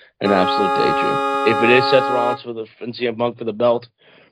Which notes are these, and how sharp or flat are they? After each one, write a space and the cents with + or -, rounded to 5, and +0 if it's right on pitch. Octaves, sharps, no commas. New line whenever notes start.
C#4 -5 G#4 +0 D#6 -15